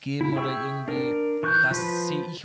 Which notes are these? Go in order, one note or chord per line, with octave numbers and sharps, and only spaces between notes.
E4
G#4 E5 G5 C#6 E6
D4 A#4
E3 C#6 F#6 G6
F3 B4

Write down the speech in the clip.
geben oder irgendwie, das sehe ich